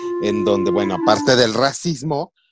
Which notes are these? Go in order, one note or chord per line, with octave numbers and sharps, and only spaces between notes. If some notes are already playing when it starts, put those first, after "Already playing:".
Already playing: F4
E4
D4